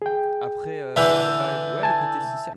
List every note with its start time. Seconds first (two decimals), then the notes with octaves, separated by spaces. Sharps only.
0.02 G#4 G5
0.96 D3 E3 E5 E6 G6
1.83 G#5 A5